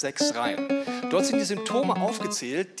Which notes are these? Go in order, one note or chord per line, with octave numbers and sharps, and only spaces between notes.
D4
D4
C#4
C#4
B3
B3
C#4
C#4
A3
G#3
F#3
F#3
A3
G#3